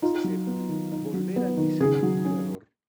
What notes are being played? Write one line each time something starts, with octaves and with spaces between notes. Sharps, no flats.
D#4 F4
F#3
B3
D#3
D#4
F#3
B3
D#3
C#3 G#4
F#3
C#4